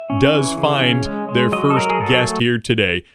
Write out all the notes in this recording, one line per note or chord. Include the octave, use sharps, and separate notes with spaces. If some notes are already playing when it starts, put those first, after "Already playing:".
Already playing: E5
C#4
E3
C#3
C#4
G#3
G#3
F#3 D#5
A4
F#3 A#4
G#4
F#3 A4
A3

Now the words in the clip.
does find their first guest here today.